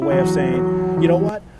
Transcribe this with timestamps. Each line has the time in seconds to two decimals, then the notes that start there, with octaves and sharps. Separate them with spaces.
0.02 E4
0.11 E2 F#3 F#4
0.54 F#3
0.97 E2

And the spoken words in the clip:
way of saying, you know what?